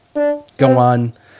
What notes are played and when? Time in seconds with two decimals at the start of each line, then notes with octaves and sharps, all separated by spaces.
0.16 D4
0.60 C4